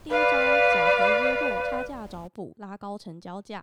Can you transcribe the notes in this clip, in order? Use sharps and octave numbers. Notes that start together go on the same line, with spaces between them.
B4 D5 F5 B5